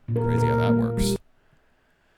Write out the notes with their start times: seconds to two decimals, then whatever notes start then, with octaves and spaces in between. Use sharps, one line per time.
0.08 A#2
0.16 A#4
0.38 A#2 A#4
0.68 A#3
0.97 G3